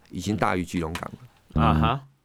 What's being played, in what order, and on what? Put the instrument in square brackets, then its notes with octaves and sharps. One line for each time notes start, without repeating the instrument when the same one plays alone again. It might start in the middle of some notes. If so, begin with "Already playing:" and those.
[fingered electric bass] D#2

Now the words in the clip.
已经大于基隆港了啊哈，